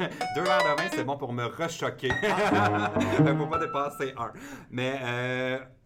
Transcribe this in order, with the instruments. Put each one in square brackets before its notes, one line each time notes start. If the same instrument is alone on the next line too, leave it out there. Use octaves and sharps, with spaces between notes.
[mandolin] F#5
D5
B5
F4
D#4
[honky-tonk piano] A#6
G#2
G1
D#3
E6